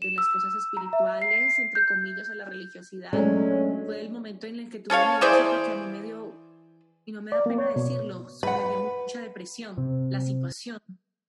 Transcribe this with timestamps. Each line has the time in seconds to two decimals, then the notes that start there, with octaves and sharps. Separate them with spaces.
0.02 E7
0.18 E6
0.77 A#5
0.93 E5
1.22 C7
1.75 G6
3.13 F#3 G#3 A3 C#4 D4
4.90 C#4 A4 C#5 F5
5.21 E3 G#4 C5 D5
7.32 D5
7.46 A#3
7.58 C#5
7.76 B2
8.43 B4 F#5 B5
9.78 C3